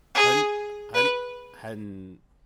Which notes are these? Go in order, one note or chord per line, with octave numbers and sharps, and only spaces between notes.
G#4
B4